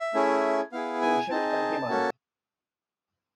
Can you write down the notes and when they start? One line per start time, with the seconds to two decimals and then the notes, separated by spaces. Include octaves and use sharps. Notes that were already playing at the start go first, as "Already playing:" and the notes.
Already playing: E5
0.14 A3 C#4 E4 G#4
0.72 B3 E4 G#4 F5
1.01 G#5
1.30 C4 D#4 G#4 A5
1.88 A#3 C#4 F#4 A4